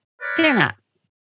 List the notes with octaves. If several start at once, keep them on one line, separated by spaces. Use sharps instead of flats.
A#4 B4 C#5 D5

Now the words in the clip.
they're not.